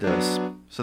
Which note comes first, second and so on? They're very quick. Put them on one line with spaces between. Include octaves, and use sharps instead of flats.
D4 F#3 B3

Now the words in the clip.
this so